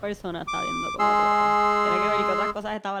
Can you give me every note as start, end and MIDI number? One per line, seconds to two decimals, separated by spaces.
0.48 0.95 86
0.99 2.50 56
0.99 2.50 68
0.99 2.50 84
0.99 2.50 88